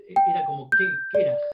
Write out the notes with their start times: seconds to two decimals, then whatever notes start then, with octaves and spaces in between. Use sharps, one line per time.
0.16 G5
0.72 G6
1.15 D5